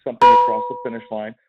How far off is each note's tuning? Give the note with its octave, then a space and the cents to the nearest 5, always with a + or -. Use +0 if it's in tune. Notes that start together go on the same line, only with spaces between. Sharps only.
B4 +5 B5 -40